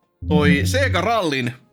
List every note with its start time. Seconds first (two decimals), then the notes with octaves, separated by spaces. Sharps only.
0.22 F2
0.29 F3
0.37 F#2
0.45 F3
0.52 F#2